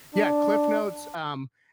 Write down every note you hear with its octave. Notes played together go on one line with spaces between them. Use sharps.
D4